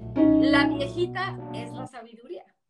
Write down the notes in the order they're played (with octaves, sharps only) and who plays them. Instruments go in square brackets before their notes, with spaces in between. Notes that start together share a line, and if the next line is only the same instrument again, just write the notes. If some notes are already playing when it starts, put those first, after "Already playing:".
Already playing: [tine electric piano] B1 A#2 F#3 A3
[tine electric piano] B1 [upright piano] C#4 D#4
[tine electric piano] A#2 F#3 A3
B2
F#3 A#3 D4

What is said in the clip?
La viejita es la sabiduría.